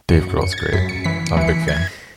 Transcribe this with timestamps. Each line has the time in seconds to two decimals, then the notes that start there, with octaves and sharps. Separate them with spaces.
0.09 F#2 C#7
0.41 F#2 C#7
0.53 G#6
0.58 A6
0.73 F#2 B6
0.89 C#7
1.04 E3 B6
1.26 C#7
1.37 E3 C#7
1.47 B6
1.68 G#6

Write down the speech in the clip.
Dave Grohl's great. I'm a big fan.